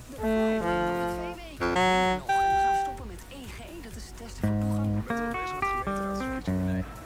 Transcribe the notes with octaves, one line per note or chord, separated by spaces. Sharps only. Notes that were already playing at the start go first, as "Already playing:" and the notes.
A3
F3
F2
F#3
G4
G#2
A#3
F#4
G4
G3
C4
F#2